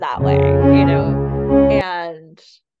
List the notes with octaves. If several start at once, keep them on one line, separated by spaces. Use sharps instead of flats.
F2 C#3
C#4
C#2 C#3
C#4